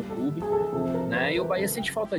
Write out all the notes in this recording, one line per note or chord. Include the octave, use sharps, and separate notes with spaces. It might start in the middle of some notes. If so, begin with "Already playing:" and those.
Already playing: A#2 G3
A4
G#4
A4
C3 F3 A4
A#4
B4
A#4
C#3 F#3 A4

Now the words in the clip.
o clube. Né? E o Bahia sente falta